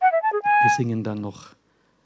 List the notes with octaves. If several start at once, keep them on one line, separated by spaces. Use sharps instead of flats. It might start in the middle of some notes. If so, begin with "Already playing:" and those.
F#5
E5
A5
G#4
G#5